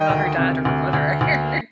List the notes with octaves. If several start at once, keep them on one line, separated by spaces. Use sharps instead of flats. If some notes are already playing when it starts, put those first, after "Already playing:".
Already playing: D#3 D#5 G5
D2
C3
D2
D2
D2